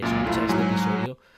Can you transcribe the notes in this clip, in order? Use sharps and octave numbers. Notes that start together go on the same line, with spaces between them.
C#2 F#2 A#2
A#1 A3 E4 F4
G#2 F#3 G#5